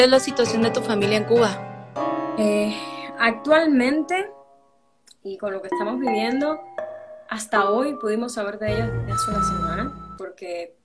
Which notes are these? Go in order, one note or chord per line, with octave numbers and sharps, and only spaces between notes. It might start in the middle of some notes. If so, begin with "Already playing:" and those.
G4 D5
C#4
F3 G#3 A3
B2 G3 G4
B2 B3 G#4 D5 B5
G3 G#3 F#4 C5 F5
C#3 D#4 E4 C#5 D5
F4
G5
D#5
G#4
D#1 A1 A#2 A#4
E6
A#1 E3 G3